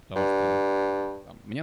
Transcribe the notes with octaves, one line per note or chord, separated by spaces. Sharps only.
G2